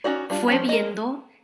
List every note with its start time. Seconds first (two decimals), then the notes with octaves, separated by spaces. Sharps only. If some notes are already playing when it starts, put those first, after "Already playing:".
0.04 C#4 D#4 F#4 D5
0.30 G3 D4 F4
0.48 F3 C#4 G4
0.69 A#4 D#5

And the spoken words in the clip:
fue viendo